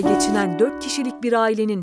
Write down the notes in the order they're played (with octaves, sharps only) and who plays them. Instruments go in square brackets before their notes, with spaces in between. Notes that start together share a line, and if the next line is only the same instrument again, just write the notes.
[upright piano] D4 E4 F#4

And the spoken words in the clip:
geçinen 4 kişilik bir ailenin